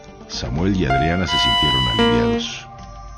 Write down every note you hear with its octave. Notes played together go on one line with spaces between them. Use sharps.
F5
B5
A#3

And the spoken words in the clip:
Samuel y Adriana se sintieron aliviados.